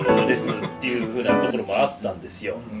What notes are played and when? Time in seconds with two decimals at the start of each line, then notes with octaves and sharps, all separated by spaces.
0.05 B4
0.08 A2 E3 B3 A4 C#5
1.28 C#3 G#3 B3 D4 B4 D5